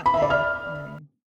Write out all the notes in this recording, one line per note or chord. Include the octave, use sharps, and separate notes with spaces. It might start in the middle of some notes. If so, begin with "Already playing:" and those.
B5
E5
D5
F6